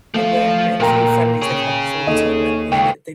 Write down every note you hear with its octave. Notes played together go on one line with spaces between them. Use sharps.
F3 A3 F5
A#2 A#4 G5 A#5
G#4 C#5
D#2 A4 D#5
C#2 G5